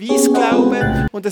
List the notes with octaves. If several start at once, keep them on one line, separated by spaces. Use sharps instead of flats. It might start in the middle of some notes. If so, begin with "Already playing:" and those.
A#3 B3 C#4 G4 G#4 C#5
G4 A4 B4 C5 D#5 F#5
G#3 B3 C4 F4 G#4
B1 A2 C#3 G5 F#6 A6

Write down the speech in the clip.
Weise zu glauben. Und